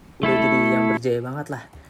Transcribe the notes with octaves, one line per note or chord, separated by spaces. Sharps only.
A3 E4 A4